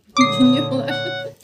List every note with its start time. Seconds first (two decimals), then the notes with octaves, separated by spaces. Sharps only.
0.17 A#2 D3 C#5 D6 D#6 C7
0.89 F#5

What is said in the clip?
Dinliyorlar.